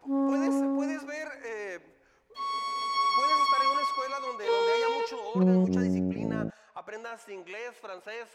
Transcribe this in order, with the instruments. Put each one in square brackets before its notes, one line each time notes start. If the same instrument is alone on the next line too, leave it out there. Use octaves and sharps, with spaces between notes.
[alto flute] C#4
[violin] C#6
A#4
[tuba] F#3
F#2
A1